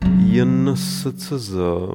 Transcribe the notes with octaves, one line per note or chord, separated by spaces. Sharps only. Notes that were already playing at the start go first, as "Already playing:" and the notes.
C#3 F#3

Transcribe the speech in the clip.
JNSCZ,